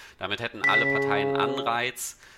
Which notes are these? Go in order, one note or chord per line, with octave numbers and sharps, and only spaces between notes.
C#3 B6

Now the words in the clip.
Damit hätten alle Parteien Anreiz,